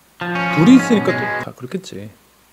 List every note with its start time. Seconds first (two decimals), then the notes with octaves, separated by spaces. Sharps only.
0.21 F3
0.35 C#4
0.50 F3
0.65 G#2
0.79 C#4
0.93 B2
1.09 G#3
1.23 B2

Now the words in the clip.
둘이 있으니까 또 다 그렇겠지.